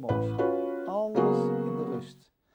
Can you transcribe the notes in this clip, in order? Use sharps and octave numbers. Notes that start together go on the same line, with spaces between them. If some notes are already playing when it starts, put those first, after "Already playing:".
A1 B4
C#4 F4 F#4 B4
C#3 F#3 A#3 B3 F#4 G#4